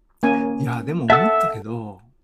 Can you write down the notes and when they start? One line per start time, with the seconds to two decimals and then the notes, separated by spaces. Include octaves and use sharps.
0.23 A#3 C#4 G#5
1.10 A4 E5 F#5 A5 E6